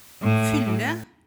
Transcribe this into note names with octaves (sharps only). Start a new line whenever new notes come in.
A2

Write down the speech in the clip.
fylle